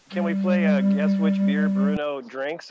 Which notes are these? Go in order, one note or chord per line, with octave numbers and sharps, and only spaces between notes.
G3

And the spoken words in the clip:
Can we play a guess which beer Bruno drinks?